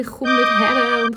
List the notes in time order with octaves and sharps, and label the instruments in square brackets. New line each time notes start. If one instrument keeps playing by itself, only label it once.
[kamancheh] D#5 [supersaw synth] D6 G6